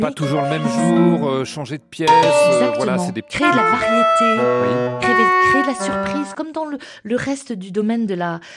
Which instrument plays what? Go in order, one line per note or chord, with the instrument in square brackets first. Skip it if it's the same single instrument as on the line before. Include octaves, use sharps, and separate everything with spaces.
[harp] C#5
F5
C#5
A#3
F3
E4
[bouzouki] A#4
D4
[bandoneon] F4
A4
E5
B2
F#4
G3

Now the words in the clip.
pas toujours le même jour, euh, changer de pièce, euh, voilà, c'est des Créer de la variété, Oui. créer, créer de la surprise, comme dans le, le reste du domaine de la,